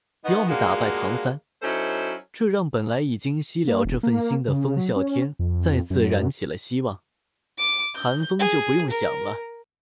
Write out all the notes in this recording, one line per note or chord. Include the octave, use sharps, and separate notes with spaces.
D#3 B3 D#4
G#3 A#3 B3 D4 F4 F#4
F#3 C#4 D#4 E4 A4 C5
A#3
E1
A#3
C#3
F#3
C#4
F2
F#2
D6
G6
G#4
A#4